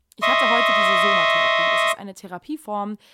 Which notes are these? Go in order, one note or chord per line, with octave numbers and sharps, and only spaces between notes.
D#5 E5 C6 C#6 D#6